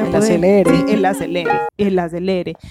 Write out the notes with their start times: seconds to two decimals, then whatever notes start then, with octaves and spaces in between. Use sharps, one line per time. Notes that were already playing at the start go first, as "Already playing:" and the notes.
Already playing: C#4 G4 C5
0.65 C#4 G4 C5
1.45 A#4 D#5 G#5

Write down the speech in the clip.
a el Acelere. Sí, el acelere, el acelere.